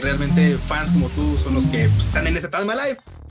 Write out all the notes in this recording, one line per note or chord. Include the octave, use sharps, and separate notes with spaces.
F1
F3
F1
F3
D#2
C#2
D#2
C4
D#3
G#2
B1
C2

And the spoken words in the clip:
realmente fans como tú son los que pues, están en este Talma Live